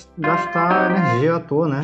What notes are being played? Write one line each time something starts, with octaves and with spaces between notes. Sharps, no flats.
G3 F4
F4
C4 D#4 G4
G4
F4